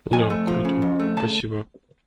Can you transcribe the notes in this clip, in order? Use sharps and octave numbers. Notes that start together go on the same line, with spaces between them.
F2 G#5
A3
F3
C#3
F2
A3
C#3 A5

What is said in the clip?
Да, круто. Спасибо.